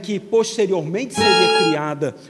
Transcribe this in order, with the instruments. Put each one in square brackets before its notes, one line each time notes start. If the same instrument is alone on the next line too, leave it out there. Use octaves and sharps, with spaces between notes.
[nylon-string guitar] A3 A#4 [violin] G#5 F6